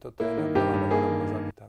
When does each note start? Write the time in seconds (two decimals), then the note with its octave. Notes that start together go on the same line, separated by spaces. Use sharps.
0.20 A#3 E4
0.38 D#3
0.55 G2 G4
0.74 G2
0.91 A#3 G#4
1.08 D#3